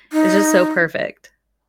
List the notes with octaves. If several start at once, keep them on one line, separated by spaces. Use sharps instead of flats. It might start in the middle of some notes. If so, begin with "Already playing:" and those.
D#4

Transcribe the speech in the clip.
it's just so perfect.